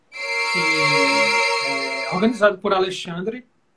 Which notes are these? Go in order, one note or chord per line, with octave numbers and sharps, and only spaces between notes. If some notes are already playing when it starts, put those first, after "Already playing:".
A#4 C#5 E6 C7 D7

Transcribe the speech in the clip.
que é organizado por Alexandre,